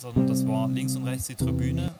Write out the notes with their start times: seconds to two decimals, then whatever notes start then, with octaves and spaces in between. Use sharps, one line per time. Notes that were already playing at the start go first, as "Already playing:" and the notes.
0.16 C3 G3 C4
1.40 E2 C3 E3